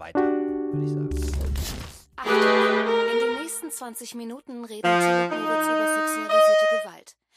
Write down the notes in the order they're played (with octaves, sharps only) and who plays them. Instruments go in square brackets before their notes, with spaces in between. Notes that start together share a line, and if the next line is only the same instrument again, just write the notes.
[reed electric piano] D4 F#4 G4
[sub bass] D3
C#2
[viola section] A3 G4 G#4 B4 D#5
A#4
[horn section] F3
D#4
D#5